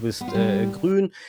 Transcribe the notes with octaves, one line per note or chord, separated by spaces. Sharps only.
B3
F4
G3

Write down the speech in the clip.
bist äh, grün,